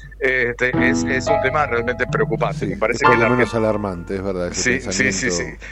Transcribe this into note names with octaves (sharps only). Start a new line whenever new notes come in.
D#1 E2 G2 B2 E3
D#5 E5 G#5
D3 E3
A#4 A5 C6 D6 F6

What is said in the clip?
este, es, es un tema realmente preocupante. Me parece por lo menos alarmante, es verdad. Sí, sí, sí, sí,